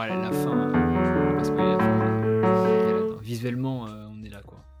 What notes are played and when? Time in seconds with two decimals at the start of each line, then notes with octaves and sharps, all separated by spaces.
0.09 F#3
0.31 D3
0.52 B3
0.74 E2
0.95 F#3
1.16 D3
1.38 A3
1.58 F#3
1.79 A2
2.01 A2
2.23 A3
2.43 F#3
2.65 A3